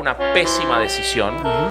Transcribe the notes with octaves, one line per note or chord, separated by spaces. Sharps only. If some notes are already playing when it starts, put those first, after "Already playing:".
C#4 F4
E3 C5
G4
E4
A4 A#4 E5